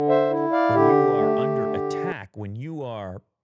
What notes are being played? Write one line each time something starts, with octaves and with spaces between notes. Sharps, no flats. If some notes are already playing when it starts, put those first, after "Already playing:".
Already playing: D3
C5 E5
E4
D5 F5
D3 G4
A3
D3